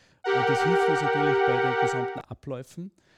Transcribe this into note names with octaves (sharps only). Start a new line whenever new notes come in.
G4 A#4 F#5